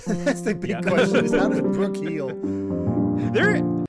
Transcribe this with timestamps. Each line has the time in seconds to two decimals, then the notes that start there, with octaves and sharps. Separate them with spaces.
0.06 F3
0.78 F3
0.85 G3
1.02 G3
1.11 A#3
1.31 D4
1.37 C4
1.64 G3
2.43 G2
2.70 F2
2.87 A#2
2.96 G2
3.22 A#2
3.42 F3
3.48 D3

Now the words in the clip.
That's the big Yeah. question is how does brook heal? There